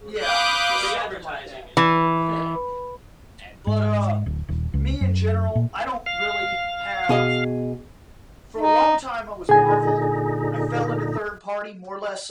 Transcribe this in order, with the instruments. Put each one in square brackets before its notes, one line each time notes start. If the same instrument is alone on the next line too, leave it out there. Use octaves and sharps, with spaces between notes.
[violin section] F5 B5 D6 D#6 F#6 G6
[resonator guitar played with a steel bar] E3
[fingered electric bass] G#2
D1
D#1
C#2
F#2
A#2
[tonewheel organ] F5
[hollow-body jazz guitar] B2 G#4 D#5
[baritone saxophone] D#4
[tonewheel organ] A#2 D3 D#4 [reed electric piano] G#4 G#5